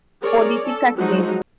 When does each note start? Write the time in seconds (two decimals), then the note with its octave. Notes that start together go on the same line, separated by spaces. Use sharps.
0.22 G#4 A#4 C#5 D5
0.65 C#4 A4
0.97 F3 F#3 G#3 D#4 F#4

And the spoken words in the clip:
política que,